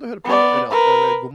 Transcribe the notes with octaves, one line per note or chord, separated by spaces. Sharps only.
B3 D5
A#4 B4